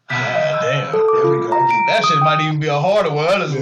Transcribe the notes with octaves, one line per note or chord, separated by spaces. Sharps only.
B6
D#5
E6
A4
D6
F4
A#5
D7
D#6
G5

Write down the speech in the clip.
God damn. There we go. I get That shit might even be a harder one, honestly.